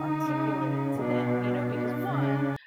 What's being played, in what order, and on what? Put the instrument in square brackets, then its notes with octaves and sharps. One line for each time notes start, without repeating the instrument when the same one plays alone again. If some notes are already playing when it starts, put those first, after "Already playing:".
Already playing: [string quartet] D3 [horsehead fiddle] D#4
[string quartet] C#3
C#3
[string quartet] B2 [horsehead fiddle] D4
[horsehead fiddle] D4
[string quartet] B2
C#3